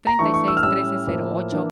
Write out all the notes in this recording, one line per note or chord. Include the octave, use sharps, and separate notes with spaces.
A#5
E3 A3 D4 C#6
C#6
E6
F6
A2 G3 C#4 E6
A2 F3 A#3
E3 A#3 D4